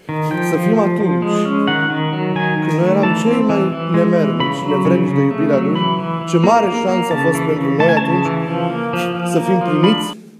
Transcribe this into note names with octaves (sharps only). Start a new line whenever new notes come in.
D#3
F3 G5
F3
F3
F3
G#3
C#4
D#3 F#5
D#3
F#3
D#3 G#5
D#3
A3
E3 A5
C4
E3
E3
G#3
E3
C#3 B5
F#3
C#3
C#3
A3
F#3
E3 B5
E3
E3
A#3
A#3
A#3
C#3 A5
E3
C#3
A3 A5
G#5
C#3 A5
E3
F3
A#3
F3
F3
A#3
F3
D4 B5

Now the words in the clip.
să fim atunci, când noi eram cei mai nemernici, nevrenici de iubirea Lui, ce mare șansă a fost pentru noi atunci să fim primiți,